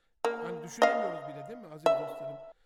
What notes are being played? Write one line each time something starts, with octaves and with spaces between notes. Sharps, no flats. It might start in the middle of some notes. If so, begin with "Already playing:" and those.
A#3
D#5 F5
E5